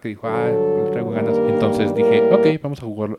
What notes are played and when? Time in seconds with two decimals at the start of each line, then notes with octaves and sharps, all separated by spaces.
0.25 G2 D3 F#3 A4
1.10 G2 D#3 G3 A#3 A#4
1.96 A2 G3 A#3 A#4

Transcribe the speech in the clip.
que dijo, ah, le traigo ganas. Entonces dije, ok, vamos a jugarlo.